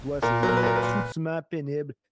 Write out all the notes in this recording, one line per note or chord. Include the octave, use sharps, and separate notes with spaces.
A#2 A#4
F#3
A#4
B4
A#2 A#4
B4
A#2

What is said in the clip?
toi, c'est foutument pénible.